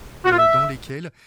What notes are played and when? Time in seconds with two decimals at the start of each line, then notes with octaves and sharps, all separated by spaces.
0.25 F#4
0.31 F4
0.38 E5